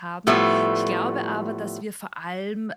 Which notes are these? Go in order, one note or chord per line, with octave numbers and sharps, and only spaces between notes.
A2 F3 G3 A3 B3